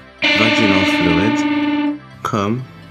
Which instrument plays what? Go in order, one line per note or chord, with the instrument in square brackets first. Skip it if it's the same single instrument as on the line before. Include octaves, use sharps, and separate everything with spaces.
[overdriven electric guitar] D4 D#4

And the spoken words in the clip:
vaginal fluid, cum,